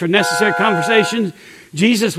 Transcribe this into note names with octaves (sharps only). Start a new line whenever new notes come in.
B4 F5 G#5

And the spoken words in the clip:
for necessary conversations, Jesus